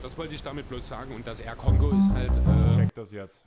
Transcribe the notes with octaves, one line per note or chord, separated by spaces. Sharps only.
C#2 G2
G3
G1
B1
D2 C3 F3
G#2 D3 F3 F#3